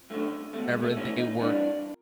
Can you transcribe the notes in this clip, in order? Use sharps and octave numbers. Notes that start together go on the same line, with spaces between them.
F#2 D3 A3
E2 B2 A3
G#3
A3
A2 E3 C#4
D#4
G2 E3 D4